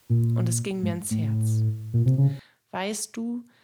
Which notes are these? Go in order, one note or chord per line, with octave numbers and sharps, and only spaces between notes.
A#2
G#2
A2
A#2
C3
C#3